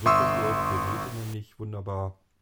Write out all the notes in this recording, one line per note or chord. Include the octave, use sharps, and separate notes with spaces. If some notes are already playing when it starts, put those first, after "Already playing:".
G1 E5 C6 C#6 D#6 E6